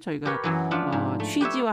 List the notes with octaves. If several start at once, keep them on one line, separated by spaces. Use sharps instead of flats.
G4 A#4 B4 C#5
F#2 E3 F#3
F3 D4 F4 F#5 B5
G#2
A3
G4 B4 C#5 E5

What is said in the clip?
저희가 어, 취지와